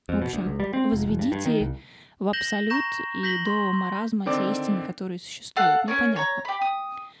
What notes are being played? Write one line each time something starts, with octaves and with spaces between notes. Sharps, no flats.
F2
B2
D2
C#2
G3
C4
F1
E1
G2
G2
D#3
C2
G6 A#6 E7 F#7 G7
A#5 C#6 G6 A#6 E7
G6 A#6 B6 F#7 G7
C6
D3 D#3 C4 D5 D6
A4 F5 F#5 F#6
C#4 A#4 C#5
C#5 A#5
G4 B5
D#6